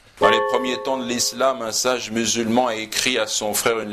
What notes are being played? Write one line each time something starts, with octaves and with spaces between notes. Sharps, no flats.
G#4 C5 A5 C#6 A6 F#7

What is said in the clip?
Dans les premiers temps de l'islam, un sage musulman a écrit à son frère une